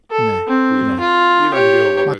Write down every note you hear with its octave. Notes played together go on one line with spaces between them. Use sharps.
A4
C4
F4
G4 C#5